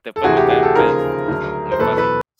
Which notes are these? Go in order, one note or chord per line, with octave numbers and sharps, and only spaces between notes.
A4
D2 C3 E3 F#4 G#4
G4
F#4 G#4
G4 A4
D#2 C#3 F3 G#4 A#4
D2 D3 F#3
C5
E2 B2 F#3 A4 B4
A4 B4